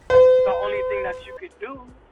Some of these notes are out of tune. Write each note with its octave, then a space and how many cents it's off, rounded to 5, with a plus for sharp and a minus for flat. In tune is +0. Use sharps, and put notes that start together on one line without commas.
C5 -45